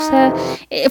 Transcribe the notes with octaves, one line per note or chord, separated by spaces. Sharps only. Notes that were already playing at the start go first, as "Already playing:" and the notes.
Already playing: D#4
F2 C3 E3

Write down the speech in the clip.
sea eh,